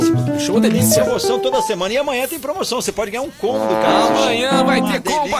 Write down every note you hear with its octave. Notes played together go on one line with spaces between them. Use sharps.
E4
B2
D4
A3
A2
D#5
A#4
G4
A5
A2
D#4 G4 F5
F#3 A#3 C4 E4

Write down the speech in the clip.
Facebook. É show, delícia. Tem promoção toda semana. E amanhã tem promoção. Você pode ganhar um combo do Casa Sushi. Amanhã vai Uma ter combo delícia.